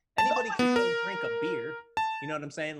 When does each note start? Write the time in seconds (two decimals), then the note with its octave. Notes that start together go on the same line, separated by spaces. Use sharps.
0.18 A5
0.59 B3
0.76 A#4
1.97 A5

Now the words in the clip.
Anybody Nobody. can go drink a beer. You know what I'm saying?